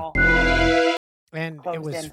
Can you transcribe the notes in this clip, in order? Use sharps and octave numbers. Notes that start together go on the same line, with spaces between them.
F1 E4 B4 F5 F#6 C7